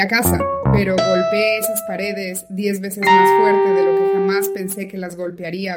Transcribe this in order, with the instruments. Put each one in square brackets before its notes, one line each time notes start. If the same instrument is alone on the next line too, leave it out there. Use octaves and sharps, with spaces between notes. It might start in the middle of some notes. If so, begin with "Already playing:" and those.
[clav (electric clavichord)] F2
C#5
C2
[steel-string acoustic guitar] E5
[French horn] G4 [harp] A#5 C7